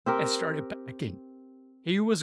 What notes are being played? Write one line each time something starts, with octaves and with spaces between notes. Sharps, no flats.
C4 G4 A#4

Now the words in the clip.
and started packing. He was